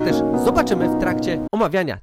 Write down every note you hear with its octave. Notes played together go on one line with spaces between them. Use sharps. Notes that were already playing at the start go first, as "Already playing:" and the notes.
Already playing: B2 D#4 F#4
A#3 C#4
F#3
B3 D#4
F#3
D#4
F4
B2 B3 D#4
B2